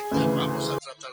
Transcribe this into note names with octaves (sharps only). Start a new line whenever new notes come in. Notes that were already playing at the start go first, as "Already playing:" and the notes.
Already playing: G#4
D2 C#3 E3